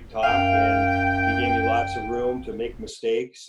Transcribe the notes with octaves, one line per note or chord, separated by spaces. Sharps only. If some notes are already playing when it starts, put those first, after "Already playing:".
F#2 F5 G5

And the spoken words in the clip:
talk, and he gave me lots of room to make mistakes